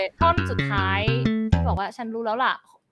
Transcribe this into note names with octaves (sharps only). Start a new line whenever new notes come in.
F2
F#2
C#3
F#2
C3
A3
E2